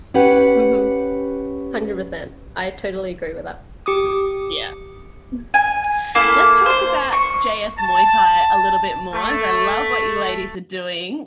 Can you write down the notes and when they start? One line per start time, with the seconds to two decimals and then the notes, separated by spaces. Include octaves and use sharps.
0.14 C#4 G4 B4 F#5
3.86 G4 D6 D#6
5.54 G#5
6.15 A#3 E4 A4
6.66 C5 C6
7.12 C#6
7.79 A5
9.13 A3